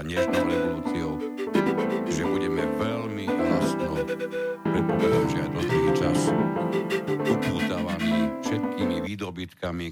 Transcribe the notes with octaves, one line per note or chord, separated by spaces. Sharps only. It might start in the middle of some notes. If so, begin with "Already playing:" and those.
C4 E4 C5
B3 D4
C5
C4 E4
B4
B3 D4
A4
G4
A3
E3 G3 F4
G3 B3 G4
A3 C4 A4
G4
F4
B3 D4 G4
A3 C4
B3 D4 B4
C4 E4
C5
E3 G3
E3 G3 B4
C5
B4
B4
B4
B4
E3 G3
E3 G3
F3 A3
E3 G3 A4
C3 E3
D3
F4
C3 E3 G4
D3 F3
D3 F3
E3 G3
F3 A3
E3 G3
F3 A3
G4
G4
D3 G4
A3 C4
G4
B3 D4
A3
A3
A3
G3
A3
C4 E4
B3 D4
B3 D4
A3 B3 C4